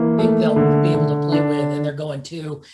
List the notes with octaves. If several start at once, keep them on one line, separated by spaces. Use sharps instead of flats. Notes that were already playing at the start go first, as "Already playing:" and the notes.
Already playing: E3 A#3
A3
D3
D3
D4